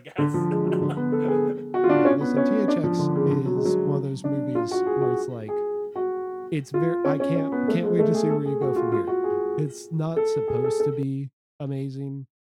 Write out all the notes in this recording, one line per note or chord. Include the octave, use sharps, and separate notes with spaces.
D3
F3
G#3
F#3
D3
B3
A4
G#4
F#4
F4
D4
C#4
B3
C#4
D4
F3
D3
C#3
D3
F#3
G#3
F#3
D4
F4
F#4
G#4
F#4
G#4
F#4
F4
C#4
C#4
C#4
B3
A3
G#3
A3
G#4
A4
G#4
F#4
F4
F4
F#4
G#4
A4
G#4
A4
A4